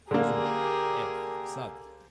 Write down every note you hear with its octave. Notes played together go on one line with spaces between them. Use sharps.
D3 A#3 G4 G#4 A#4